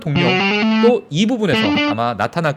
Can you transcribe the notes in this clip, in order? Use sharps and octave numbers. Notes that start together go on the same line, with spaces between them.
F3
F#3
G3
G#3
A3
A3
D4
D4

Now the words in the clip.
동력 또이 부분에서 아마 나타날